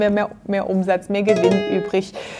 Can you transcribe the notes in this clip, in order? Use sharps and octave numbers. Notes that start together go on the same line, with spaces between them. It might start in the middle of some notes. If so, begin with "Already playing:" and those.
E5
G#4
A#4
G#4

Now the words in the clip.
wir mehr, mehr Umsatz, mehr Gewinn übrig.